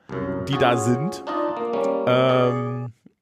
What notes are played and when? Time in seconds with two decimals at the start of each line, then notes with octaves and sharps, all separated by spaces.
0.09 C2 F#2
0.53 C#4 F4 F#4 G#4 C#5
1.27 D4 D#4 F4 D5 D#5
1.57 A#3
1.73 G3 A#3 C#4
2.29 G#4 D5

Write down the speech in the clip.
die da sind, ähm,